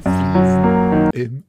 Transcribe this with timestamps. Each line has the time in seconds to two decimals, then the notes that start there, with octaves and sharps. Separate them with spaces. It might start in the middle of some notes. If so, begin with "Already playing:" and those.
0.06 F#2
0.35 F#3
0.64 A#3
0.92 D#3